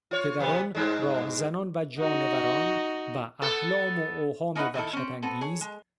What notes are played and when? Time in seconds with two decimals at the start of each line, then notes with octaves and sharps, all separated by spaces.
0.11 F4 C#5
0.39 F2 C3 B3
0.75 G2 G#3
1.99 D#4 F#4
3.42 B3 A4
4.55 C#4 D#4 E4 F#4 B4 F#5
4.74 A#2 D#3 E4 A4
4.93 C4 C#4
5.22 B3 C4 A4
5.41 G#4 C#5
5.61 G#3